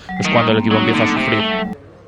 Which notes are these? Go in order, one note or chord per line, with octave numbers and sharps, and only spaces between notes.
F#3
G3
D#3 A3
A#3
A#3
C4
F#3 D#4
D3
C3 A3
G3 A3
F#3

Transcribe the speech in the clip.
es cuando el equipo empieza a sufrir.